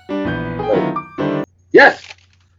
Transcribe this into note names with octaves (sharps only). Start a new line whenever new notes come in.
G3 D4
A#1 E3 B3 G6
G#4 G5
D3 D#3 F#3 B3 E4 F4
D6
D3 D#3 G3 D4 E4 C5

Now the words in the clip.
Wait. Yes.